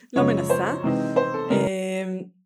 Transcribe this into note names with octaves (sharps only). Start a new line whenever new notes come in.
F#2 C#3 F3 G#3 C#5
C5
C3 E3 G#3 C4 D#4
C5
A4
C#3 E3 G#3 A#4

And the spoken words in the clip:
לא מנסה. אה,